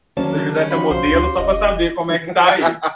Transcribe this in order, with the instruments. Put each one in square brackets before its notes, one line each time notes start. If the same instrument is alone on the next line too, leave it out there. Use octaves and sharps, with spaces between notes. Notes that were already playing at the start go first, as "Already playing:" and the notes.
[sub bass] D#3 [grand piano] F#3 A#3 C#4 [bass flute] D4 [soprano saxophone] A5
[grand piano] G3 [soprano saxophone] C#4
[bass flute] F3 [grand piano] C#4 F4 F#4 [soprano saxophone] B5
[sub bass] B1 [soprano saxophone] C5
[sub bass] D2 [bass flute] G4
[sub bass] F1 [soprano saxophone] D#5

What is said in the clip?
Se você quiser ser modelo, só para saber como é que tá aí.